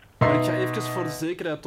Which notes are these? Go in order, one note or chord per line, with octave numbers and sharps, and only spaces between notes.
B2 D#4 E5 C6 C7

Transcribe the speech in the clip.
Maar ik ga even voor de zekerheid